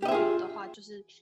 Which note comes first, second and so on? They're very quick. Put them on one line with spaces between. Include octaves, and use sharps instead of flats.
G4 D#5 E5 G#4 F4